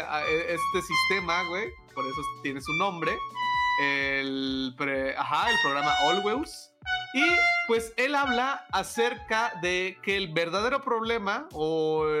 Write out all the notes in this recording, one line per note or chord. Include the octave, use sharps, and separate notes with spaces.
D6
C#6
C6
C6
C#6
D6
C#6
B5
A#5
F#5
F#5
F5
F#5
G#5
A5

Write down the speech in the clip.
a- este sistema, güey. Por eso tiene su nombre. El, pre- ajá, el programa Always. Y pues él habla acerca de que el verdadero problema o